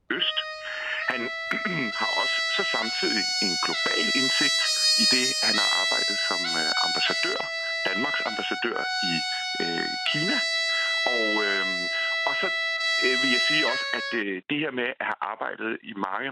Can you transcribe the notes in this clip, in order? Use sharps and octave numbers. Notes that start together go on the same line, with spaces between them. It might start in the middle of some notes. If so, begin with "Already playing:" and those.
D#5
E5
E5
F#5
E5
D#5
E5
F#5
F#5
E5
E5
F#5
F#5
E5
E5
C#5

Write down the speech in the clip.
øst. Han har også så samtidig en global indsigt i det, han har arbejdet som øh, ambassadør, Danmarks ambassadør i øh, Kina. Og, øh, og så øh, vil jeg sige også, at øh, det her med at have arbejdet i mange,